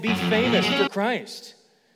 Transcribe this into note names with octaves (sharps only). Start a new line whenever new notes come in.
F#2
F2
F#2
A#2
F#3
G#3
C#4